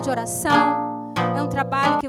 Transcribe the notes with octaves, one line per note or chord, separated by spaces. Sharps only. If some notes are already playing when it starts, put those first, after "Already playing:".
Already playing: A#2 F3 G#3 D#4
A#3 D4 G#4
A#2 F3 B3
G#3 D4